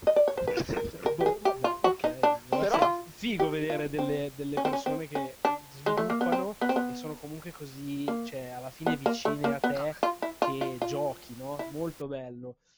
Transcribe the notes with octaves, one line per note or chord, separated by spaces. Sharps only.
D#5
D5
C#5
C5
B4
A#4
A#4
G4
G#4
G4
F4
F#4
D#4
D4
C4
E4
F4
G4
F4
C4
C#4
C4
C#4
C4
C#4
D4
G#3
A3
A#3
B3
C4
B3
C4
B3
A#3
B3
A#3
A3
A#3
B3
F4
E4
F4
F4
F4
E4